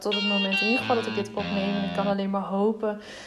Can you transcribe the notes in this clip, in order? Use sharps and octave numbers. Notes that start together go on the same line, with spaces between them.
A#4
G4
A2
F2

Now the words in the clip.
Tot het moment in ieder geval dat ik dit opneem. En ik kan alleen maar hopen